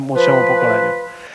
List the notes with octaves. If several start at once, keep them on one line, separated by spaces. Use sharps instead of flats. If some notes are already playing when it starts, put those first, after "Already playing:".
F3 B4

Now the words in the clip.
młodszemu pokoleniu.